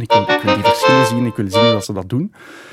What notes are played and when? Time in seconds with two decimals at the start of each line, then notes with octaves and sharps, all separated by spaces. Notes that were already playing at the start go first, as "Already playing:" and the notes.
0.11 A#4 D5
0.29 D4 F#4
0.47 C4 D#4
0.65 A#4 D5
0.83 A4 C5
1.54 A#4 D5